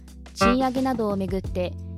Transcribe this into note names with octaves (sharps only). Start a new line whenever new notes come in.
G3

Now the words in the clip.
賃上げなどをめぐって